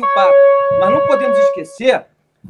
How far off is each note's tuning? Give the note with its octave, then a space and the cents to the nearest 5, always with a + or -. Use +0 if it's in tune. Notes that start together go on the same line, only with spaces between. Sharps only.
C#5 +5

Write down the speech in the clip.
o Pato. Mas não podemos esquecer